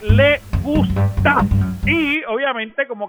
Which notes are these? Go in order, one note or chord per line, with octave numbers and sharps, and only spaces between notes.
G#2
F2
F#2
F#2
G2
F#2
G2
G2
F#2
G2